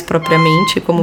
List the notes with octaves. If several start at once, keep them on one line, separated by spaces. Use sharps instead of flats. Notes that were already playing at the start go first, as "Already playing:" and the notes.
G3 C4 F4 C6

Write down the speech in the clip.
propriamente, como